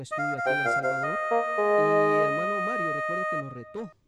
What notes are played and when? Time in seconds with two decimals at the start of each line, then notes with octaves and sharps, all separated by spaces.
0.11 D#5
0.18 F5
0.38 F5
0.46 C3 G5
0.65 A#2 F5
0.83 C3 F5
1.03 D#5
1.31 A#3
1.58 G#3